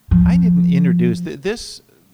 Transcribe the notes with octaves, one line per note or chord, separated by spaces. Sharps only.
F3